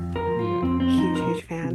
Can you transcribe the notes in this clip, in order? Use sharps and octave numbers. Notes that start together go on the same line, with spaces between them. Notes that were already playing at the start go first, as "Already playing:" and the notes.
Already playing: F2
A#4
F3
F4
F2 C4
C4
F3 D#4
A#4